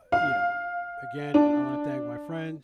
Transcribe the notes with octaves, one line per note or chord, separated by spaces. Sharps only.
F5
D4